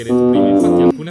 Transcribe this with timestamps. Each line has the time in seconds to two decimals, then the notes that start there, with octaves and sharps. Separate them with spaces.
0.09 B2
0.35 G2
0.60 F2